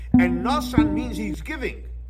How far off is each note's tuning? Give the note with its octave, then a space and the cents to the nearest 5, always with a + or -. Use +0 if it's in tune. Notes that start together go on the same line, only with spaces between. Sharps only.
B3 +0
D4 +45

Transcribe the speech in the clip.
and Nasan means he's giving.